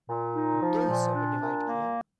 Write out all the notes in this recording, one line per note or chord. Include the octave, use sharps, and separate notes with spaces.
A#2
D#4
F3
A#2
D4
A#2
A#3